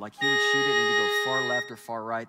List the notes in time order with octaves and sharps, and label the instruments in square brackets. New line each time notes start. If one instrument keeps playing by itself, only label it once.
[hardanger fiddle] G#4 [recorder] A#6